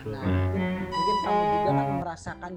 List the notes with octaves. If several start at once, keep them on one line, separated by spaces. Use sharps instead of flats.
F#2
F#3
B5
G#3
C#3